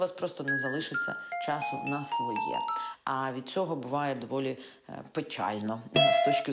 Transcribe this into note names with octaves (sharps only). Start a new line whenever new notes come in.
G#6
A6
F6
F5
G#5
E7
A#5
A5
A#5
E6
E5 F5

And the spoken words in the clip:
вас просто не залишиться часу на своє. А від цього буває доволі е, печально з точки